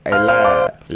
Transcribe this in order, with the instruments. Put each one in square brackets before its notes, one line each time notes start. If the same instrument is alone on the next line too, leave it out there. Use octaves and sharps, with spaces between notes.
[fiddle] C5 [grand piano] F5 F6
[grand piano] F5 F6
D5 D6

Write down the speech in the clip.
es la,